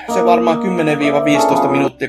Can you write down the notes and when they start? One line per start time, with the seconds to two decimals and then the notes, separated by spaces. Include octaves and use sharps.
0.08 A#3 D#4
1.00 C5 D5 E5
1.34 C#4 D4 G#4 A4
1.49 C#3 F3 B3